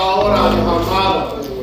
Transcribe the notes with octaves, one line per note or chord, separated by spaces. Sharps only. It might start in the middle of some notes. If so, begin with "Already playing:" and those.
G#1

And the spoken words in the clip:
hora, Dios amado,